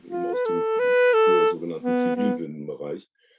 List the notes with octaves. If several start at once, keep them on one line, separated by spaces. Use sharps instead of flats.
F4
B4
A4
B4
A4
B3
B3